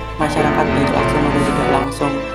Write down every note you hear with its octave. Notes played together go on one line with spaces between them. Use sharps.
E2
C3 F3 A3
E2
C3 F3 A3
E2
C3 F3 A3 C#4
E2
C3 F3 A3 C#4
D3
F#3 B3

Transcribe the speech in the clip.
masyarakat baik langsung atau tidak langsung